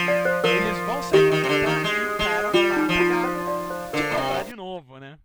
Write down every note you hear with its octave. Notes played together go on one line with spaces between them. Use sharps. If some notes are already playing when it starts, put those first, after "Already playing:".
Already playing: F3
D5
C5
F3 A#4
D#3 G4
D#3
C3
D3
D#3
G#3
G#3
G3 F4
D#4
F3
F4
C5
D5
C5
D3 A#4
A#2
C3